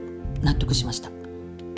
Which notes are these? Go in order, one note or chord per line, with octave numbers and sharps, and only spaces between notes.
C#3
B2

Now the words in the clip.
納得しました。